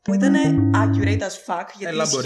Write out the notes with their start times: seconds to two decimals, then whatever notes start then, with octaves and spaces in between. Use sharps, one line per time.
0.08 G3
0.22 C#4 E4
0.44 D#3
0.58 G#2
1.03 G2